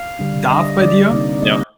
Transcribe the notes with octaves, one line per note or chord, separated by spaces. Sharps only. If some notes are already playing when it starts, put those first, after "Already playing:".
Already playing: F5
D3 G3 D4
D3 G3 D4 D#5
D3 G3 D4 D5
C3 G3 A#3 D#4
C3 G3 A#3 D#4 D#5